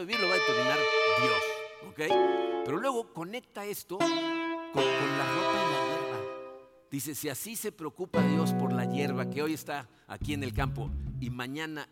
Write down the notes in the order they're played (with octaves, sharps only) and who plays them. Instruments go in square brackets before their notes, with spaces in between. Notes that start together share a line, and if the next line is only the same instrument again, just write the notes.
[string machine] A4 D#5 [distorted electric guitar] D5
[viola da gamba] C#4 A4 [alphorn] F4 [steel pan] F#4 D5 [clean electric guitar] G#5
[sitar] E4
[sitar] C3 [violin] E4 D#5
[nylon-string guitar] B2 F#3 G#4 B4
[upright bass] G#2
C#3
C#2
C3